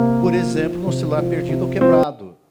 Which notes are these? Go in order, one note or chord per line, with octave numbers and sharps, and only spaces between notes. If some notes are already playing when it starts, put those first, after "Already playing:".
Already playing: C3 A#3
F3
F3
C3
F3
C3
F3 C4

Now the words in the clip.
por exemplo, num celular perdido ou quebrado.